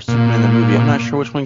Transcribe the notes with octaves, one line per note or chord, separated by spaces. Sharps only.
A#2